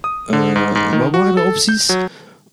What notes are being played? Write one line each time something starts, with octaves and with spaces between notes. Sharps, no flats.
D#6
D3
G#2
G#2
D#3
F#4
A4
G6
F#3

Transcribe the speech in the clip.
eh, wat waren de opties?